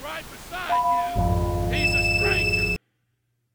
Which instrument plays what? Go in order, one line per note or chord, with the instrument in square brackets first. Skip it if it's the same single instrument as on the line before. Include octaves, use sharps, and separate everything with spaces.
[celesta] F5 B5
[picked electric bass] G#1 F2
[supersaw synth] E7
[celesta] F#4 G#4